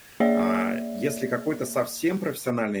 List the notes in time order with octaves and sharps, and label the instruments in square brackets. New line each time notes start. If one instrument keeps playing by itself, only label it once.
[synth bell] A#3 G#4 C#5 D5 E5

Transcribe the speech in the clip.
А если какой-то совсем профессиональный